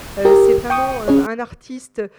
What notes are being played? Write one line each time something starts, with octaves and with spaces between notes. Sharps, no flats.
G4 A#4
G5 C#6 D#6
C#4 G#4 C#5